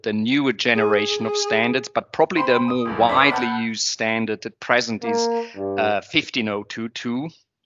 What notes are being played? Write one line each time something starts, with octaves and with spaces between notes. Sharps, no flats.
G#4
G#4
C5 G5 B5 C6
D#6
C#2 F#2 A2
C#4 B4 C5 D5 E5 B6
F#5 A5 B5 E6 G6
A#3
G2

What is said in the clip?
the newer generation of standards, but probably the more widely used standard at present is uh, 15022.